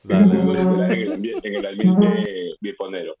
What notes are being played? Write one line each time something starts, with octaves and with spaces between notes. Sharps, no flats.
F#3
G#3
F#3
F#3
G#3